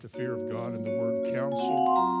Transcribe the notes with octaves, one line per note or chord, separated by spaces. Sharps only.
A#3 D#4 F#4 C#5
F#3 A#3 F4
A#3 C#4 F#4 C#5
A#3 F4
G#5
C4 F#4 F#5
F5
F#5
C6
F#3 C4 F4 A#5